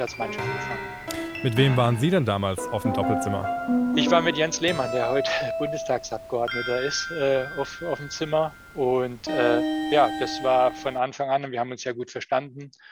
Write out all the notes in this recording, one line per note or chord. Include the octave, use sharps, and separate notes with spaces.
D7
G#3
C2
B6
E4
E7
C#2
B4
C4
F5
F5
B3
D4
B4
E5
F6 G6 C7
D#4 G5 A#6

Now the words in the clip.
als Mannschaft gefahren. Mit wem waren Sie denn damals auf dem Doppelzimmer? Ich war mit Jens Lehmann, der heute Bundestagsabgeordneter ist, äh, auf, auf dem Zimmer. Und äh, ja, das war von Anfang an, wir haben uns ja gut verstanden.